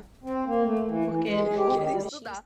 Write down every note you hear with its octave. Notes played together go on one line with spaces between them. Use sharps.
C4
A#3
A3
E3
E3
G#3
G#4
G4
D#3
G3